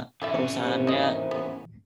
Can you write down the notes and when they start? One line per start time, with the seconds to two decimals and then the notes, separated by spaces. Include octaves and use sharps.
0.22 E3 C#4 E4 D5 E5
0.55 D#2 C3
0.87 E4 D#5
1.31 B3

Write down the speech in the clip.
perusahaannya